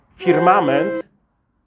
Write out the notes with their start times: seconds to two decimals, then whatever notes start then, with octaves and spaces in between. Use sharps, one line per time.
0.23 F#4 C5
0.64 E4 C5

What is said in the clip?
firmament